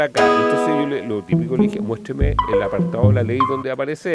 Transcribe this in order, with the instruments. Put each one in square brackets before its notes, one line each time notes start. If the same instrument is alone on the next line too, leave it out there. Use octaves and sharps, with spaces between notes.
[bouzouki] G#3 B3 E4
[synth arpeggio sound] E3
G#3
G#1
B5
B4
F3
G#2
C6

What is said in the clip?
acá. Entonces yo le, lo típico le dije, muéstreme el apartado de la ley donde aparece